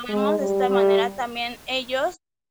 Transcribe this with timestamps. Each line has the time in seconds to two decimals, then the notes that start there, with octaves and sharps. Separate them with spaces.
0.09 G#3
0.39 G3
0.69 G3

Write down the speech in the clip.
vemos de esta manera, también ellos,